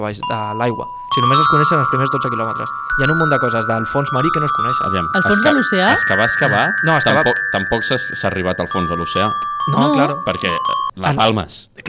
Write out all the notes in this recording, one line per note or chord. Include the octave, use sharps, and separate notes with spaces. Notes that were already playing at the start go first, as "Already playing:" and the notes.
B5
C#6
D6
E6
F6
F#6
F6
E6
D6
D#6
E6
D6
D#6
E6
F#6
G6
A6
A#6
A6
G6
G#6
A6
G#6
G6
G6
A6
G#6
A6
A6
G#6
D6
D6
C#6
C6
C#6